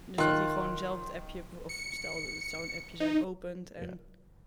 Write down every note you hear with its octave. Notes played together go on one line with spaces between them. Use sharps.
D#3 F4 F#6
C#7
D#4